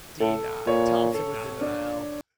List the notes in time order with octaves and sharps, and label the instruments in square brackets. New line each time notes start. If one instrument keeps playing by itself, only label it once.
[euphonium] A2 [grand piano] A4
[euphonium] A#2 [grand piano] C#5
[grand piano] A4
D4